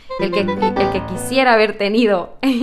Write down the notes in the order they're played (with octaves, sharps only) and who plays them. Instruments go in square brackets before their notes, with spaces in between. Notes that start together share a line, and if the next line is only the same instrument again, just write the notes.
[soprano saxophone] C5
[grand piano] F3 [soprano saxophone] B4
[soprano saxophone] C5
[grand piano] G2
[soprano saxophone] B4
[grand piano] B3
[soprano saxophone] A4
[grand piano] A1 [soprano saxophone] G4
[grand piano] A1
B3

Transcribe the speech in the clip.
el que, el que quisiera haber tenido